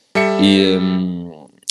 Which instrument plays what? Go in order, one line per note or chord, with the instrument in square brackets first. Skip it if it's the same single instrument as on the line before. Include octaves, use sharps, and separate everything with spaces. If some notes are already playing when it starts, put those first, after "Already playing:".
[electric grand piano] G3 A4 E5 C#7